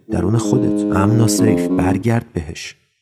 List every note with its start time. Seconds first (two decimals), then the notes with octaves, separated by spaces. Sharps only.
0.09 A2
0.43 G#2
1.38 F#2
1.46 F2
1.69 F#2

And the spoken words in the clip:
درون خودت. امن و سیف. برگرد بهش.